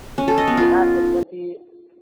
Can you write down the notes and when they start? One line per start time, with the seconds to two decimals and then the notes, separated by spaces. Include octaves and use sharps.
0.18 C#4
0.28 A4
0.38 D#5
0.47 B3
0.57 F4